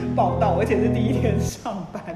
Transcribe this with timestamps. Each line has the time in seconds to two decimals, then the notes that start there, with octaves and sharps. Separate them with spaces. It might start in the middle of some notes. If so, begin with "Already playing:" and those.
Already playing: E2 B2 G#3 F4 G4 G#4
0.28 E2 C5
0.73 B2 G#3
1.15 E2 B4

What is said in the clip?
报道，而且是第一天上班？